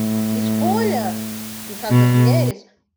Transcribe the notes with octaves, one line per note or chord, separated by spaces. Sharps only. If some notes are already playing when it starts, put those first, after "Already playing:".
Already playing: A2
B2